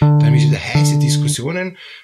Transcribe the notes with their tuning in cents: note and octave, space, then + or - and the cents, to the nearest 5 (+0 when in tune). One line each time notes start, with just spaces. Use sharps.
D3 +15
D3 +0